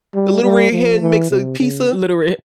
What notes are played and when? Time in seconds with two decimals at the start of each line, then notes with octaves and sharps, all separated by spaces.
0.14 G3
0.43 G3
0.72 F3
1.01 E3
1.30 C3
1.59 C#3